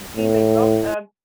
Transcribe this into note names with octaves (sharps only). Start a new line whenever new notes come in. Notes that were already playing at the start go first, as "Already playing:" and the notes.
A2